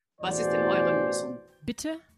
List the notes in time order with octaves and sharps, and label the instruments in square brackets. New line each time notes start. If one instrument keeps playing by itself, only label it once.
[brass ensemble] A1 E2 B2 E3 C5 D5